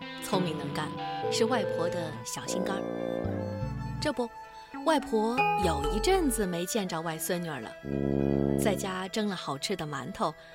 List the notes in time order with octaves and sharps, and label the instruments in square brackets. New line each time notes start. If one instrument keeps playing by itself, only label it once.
[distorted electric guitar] C4
[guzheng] D3 E3
[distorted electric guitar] G2 F3
[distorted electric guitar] B4 F5 [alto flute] G5
[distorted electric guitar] A#2 A3 [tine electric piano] A4 B4
[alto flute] C5
[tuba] A#1 [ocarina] C5
[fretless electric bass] G2
A#1 C#3 A3
[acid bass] C#4
[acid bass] E3 [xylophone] G#4 G#5
[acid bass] D#2
[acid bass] F1 [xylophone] A4
[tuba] C#2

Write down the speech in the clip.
聪明能干，是外婆的小心肝儿。这不，外婆有一阵子没见着外孙女儿了，在家蒸了好吃的馒头，